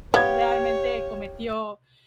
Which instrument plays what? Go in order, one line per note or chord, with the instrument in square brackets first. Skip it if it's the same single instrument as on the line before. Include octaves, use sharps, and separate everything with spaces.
[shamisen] B3 [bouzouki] G4 [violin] C#5 [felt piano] F5 G#6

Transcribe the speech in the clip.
realmente cometió